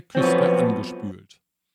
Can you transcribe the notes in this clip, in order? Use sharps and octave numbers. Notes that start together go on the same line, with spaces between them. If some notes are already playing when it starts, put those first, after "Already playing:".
F3 F#3 B3 C4